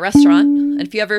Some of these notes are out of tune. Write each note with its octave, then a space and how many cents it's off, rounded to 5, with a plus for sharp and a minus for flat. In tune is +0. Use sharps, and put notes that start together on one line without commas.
D4 -40